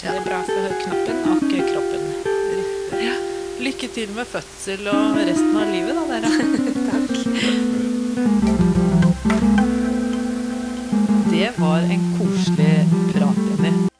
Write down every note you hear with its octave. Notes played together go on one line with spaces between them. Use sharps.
F#4 G#4
F#4 G#4
G4 A4
F#4 G#4
F4 G4
E4 F#4
D#4 F4
C#4 D#4
F4 G4
G4 A4
F4 G4
C#4 D#4
D4 E4
D#4 F4
E4 F#4
D#4 F4
C#4 D#4
C4 D4
B3 C#4
C4 D4
A#3 C4
A#3 C4
A3 B3
B3
G#3 A#3
G3 A3
F3 G3
F3 G3
E3 F#3
G3 A3
G#3 A#3
A3 B3
G#3 A#3
G#3 A#3
G3 A3
F3
G3
F#3
F3
E3 F#3
F3 G3
F#3 G#3
G3 A3
F3 G3